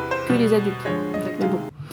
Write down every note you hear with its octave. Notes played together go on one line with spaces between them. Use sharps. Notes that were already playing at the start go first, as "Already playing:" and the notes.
Already playing: E2 C3 E3 B4
C5
B2 G3
G2 D3 F3 G#3 C#5
D#5
C3 D#3 G#3 F5